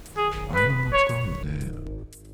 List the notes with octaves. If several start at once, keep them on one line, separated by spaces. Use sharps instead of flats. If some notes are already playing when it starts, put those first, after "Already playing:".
G#4
B4
C#5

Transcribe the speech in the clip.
どアイロンを使うんで